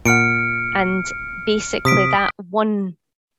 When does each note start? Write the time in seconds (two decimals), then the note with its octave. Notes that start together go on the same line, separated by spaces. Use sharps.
0.05 A#2 F#5 F6 C#7 D7
1.85 C3 D#6 B6 D7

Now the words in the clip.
And basically, that one